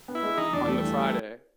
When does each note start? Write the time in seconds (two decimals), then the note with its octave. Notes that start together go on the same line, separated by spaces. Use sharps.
0.08 B3
0.15 E4
0.23 G#3
0.37 E3 D#4
0.53 E2 D4
0.68 G3 A3
0.82 E3
0.97 G3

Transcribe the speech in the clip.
on the Friday,